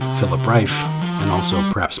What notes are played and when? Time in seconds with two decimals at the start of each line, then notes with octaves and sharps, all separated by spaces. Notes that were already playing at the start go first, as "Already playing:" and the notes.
Already playing: C3
0.69 D3
0.85 D#3
1.01 F3
1.18 D#3
1.34 F3
1.51 G3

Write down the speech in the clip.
Philip Rieff, and also perhaps